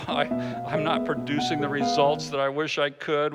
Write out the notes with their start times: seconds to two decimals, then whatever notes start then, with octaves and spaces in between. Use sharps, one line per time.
0.11 B3 D#5
0.31 B2 E5
0.52 B2 F5
0.73 G#3 D#5
0.95 B3 E5
1.17 B2
1.37 B2 F#5
1.59 G#3
1.80 B3 F5
2.01 D#3